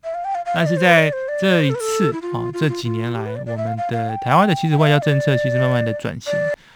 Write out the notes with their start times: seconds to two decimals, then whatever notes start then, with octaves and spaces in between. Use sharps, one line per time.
0.04 E5
0.14 F5
0.25 G5
0.35 F5
0.46 F5
0.56 E5
0.66 D5
0.77 C5
0.87 B4
0.98 D5
1.13 C5
1.28 D5
1.60 C5
1.70 A4
1.75 B4
1.80 A4
2.13 E4
2.22 F4
2.54 F4
2.69 F4
2.84 F4
3.15 G4
3.26 B4
3.36 D5
3.46 D5
3.57 E5
3.67 F5
3.78 F5
3.93 F5
4.09 G5
4.71 G5
4.79 E5
4.87 F5
5.02 D5
6.27 D5